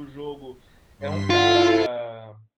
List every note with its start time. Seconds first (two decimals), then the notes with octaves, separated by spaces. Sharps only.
0.98 G2 C6 B6
1.30 E4 F4 A4